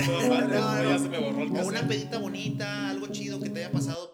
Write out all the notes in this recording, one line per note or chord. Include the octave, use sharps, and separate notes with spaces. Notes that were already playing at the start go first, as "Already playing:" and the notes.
Already playing: C#3
B3
G#3
C#4
A3
F#3
C#3
G#3
C#3
C#4
G#3
G#3
C#3